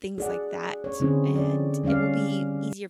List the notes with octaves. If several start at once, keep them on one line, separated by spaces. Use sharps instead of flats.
G#4 D5 F#5
C#5
D3 C4 C#4 E4 G#4 C5
C#4 D5
G3 C#4 D5 F5